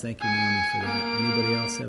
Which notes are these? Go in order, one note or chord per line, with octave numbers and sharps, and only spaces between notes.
G#5 C#7
A#3 D7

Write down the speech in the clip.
Thank you, Naomi, for that. Anybody else have